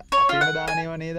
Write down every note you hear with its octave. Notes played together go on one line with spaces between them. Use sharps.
C#5
F4
F#5
G#5